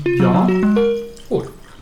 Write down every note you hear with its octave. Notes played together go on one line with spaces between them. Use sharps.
F4
F#3
F#3
F#4
G#3
A#4